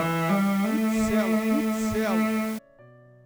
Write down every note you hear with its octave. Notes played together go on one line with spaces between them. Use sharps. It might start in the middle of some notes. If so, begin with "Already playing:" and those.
Already playing: E3
G3
A3
A3